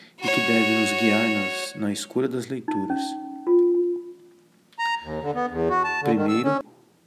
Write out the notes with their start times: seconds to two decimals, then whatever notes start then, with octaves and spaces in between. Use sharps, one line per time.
0.19 F#4 C#5
2.68 D#4
2.90 C#4
3.47 F4
4.79 A#5
5.04 D#2
5.22 D3
5.35 B3
5.51 E2
5.70 F#4
5.84 A5
6.02 D3
6.16 D#3
6.28 E6
6.44 C#4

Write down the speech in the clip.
e que deve nos guiar nas, na escolha das leituras. Primeiro,